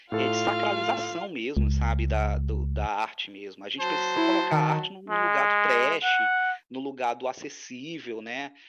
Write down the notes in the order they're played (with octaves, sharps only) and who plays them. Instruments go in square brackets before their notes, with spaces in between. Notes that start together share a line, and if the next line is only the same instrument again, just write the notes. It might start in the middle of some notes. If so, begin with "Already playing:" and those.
[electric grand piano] A2 A4 [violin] F4 F5
[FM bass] C#2
[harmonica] F#3 A5 [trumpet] C5
[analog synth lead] E4
D#3
[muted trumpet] G#3
F#5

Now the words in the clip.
é, de sacralização mesmo, sabe, da, do, da arte mesmo. A gente precisa colocar a arte no, no, lugar do trash, no lugar do acessível, né?